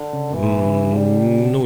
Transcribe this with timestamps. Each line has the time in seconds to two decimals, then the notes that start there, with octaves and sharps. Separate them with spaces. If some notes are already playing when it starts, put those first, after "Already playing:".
Already playing: D3
0.13 C#3
0.33 A#2 E3
0.65 C#3
0.95 C#3 G3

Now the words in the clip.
ну,